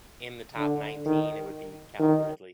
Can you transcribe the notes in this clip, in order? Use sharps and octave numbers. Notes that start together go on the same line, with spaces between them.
D3
D#3
D#3